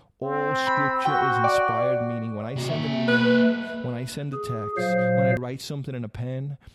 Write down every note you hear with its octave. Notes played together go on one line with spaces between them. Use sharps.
C4
B5
F#4 G5
D5
C3 F#4
A#3 E5
B4
G#4
A#2 F#3 C5 F5